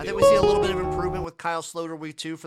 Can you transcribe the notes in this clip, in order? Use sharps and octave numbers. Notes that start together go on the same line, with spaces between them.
D#3 C#5
G#4
D#2
F#4
D#2